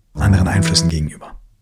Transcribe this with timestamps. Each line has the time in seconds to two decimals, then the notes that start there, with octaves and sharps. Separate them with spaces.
0.17 D2
0.53 E3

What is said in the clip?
anderen Einflüssen gegenüber.